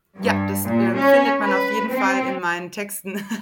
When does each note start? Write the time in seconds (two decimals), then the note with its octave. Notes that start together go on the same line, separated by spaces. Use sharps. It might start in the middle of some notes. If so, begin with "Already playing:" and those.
0.18 G2
0.66 A#2
0.96 C#4
1.43 B4
1.90 C4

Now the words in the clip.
Ja, das ähm, findet man auf jeden Fall in meinen Texten